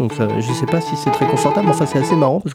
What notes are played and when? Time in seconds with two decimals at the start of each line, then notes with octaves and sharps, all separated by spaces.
0.10 D3 A4
0.29 G#2 A4
0.48 E3 B4
0.67 E2 A4
0.86 D3
1.06 F#2 G#4
1.13 A4
1.21 G#4
1.25 E3 A4
1.36 G#4
1.44 A2 A4
1.51 G#4
1.59 A4
1.63 E3 G#4
1.82 F#2
1.91 B4
2.01 E3 A4
2.10 B4